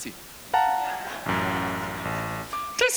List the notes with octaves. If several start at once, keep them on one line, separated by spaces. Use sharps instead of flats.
F5 F#5 A5 A#5
A1 F#2
A1
D6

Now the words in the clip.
sie. Das